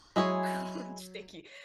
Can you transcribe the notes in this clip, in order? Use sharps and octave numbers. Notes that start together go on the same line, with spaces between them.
F#3 G#3 E4 G#4 C#5